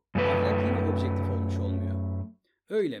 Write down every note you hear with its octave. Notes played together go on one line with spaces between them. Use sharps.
F#2 A3 B4